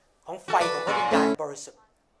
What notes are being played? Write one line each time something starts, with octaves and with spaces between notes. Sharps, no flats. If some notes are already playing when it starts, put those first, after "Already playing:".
F#4 A4
B4 D5 B5
F#2 A#2
A3 C#4 E4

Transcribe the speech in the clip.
ของไฟของพระวิญญาณบริสุทธิ์